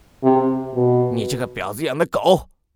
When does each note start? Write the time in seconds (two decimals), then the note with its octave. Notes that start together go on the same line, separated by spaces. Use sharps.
0.24 C3
0.74 B2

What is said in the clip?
你这个婊子养的狗，